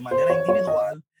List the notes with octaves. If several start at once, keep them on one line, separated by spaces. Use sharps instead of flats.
C5
C#5
C#5
D#5